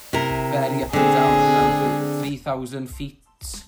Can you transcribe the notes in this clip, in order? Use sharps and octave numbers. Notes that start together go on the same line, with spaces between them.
C3 E4 A#4
D3 C4 G#4